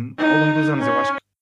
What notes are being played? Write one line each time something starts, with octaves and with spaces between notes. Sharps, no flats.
D#4
C#4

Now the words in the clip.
ao longo dos anos, eu acho que